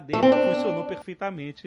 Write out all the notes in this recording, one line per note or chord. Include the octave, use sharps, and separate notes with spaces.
A3
C4
D4